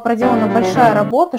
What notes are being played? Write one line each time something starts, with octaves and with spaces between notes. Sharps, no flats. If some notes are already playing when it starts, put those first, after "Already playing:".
A#2 G3 A#3 C4 D4
A3
G3
F#3
D3 D#3 A3 C4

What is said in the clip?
проделана большая работа,